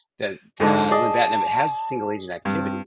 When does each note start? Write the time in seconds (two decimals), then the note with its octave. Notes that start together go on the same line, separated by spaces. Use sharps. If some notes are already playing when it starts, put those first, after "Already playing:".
0.60 G#2 D3 G#3 A5
0.91 G#4 D5 D#5
2.45 G2 C4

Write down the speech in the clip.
that uh, has single agent activity.